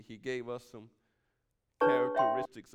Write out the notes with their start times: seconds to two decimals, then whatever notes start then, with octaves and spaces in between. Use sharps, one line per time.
1.81 D4 G#4 B4 C#5 A5 C#6
2.15 C#5 E5 G5 C6